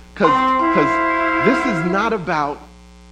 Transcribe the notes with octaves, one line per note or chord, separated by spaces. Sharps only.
C4 C6
E4 F#4 C5 F5 C6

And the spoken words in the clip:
Because this is not about,